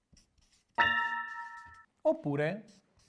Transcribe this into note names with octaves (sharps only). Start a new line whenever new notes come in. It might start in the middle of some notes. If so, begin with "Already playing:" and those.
A#5 E6 A6 A#6 F7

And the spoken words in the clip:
oppure